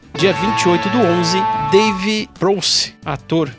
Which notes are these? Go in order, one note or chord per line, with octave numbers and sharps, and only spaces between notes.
A4 C#5